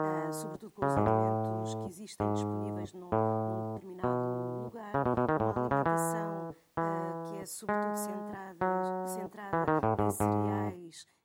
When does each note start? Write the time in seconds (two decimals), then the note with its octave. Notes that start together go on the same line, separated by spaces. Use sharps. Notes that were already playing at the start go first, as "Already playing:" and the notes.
Already playing: D#3
0.82 C#3
0.97 G#2
1.06 A2
2.20 G#2
3.12 A2
4.04 B2
4.94 C#3
5.06 B2
5.17 B2
5.29 D#3
5.40 A2
5.56 B2
5.71 C#3
5.86 E3
6.77 E3
7.69 G#3
8.61 F#3
9.53 E3
9.68 D#3
9.83 A2
9.99 G#2
10.20 G#2